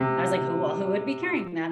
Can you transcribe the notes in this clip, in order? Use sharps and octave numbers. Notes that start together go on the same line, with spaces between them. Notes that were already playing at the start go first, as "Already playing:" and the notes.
Already playing: C3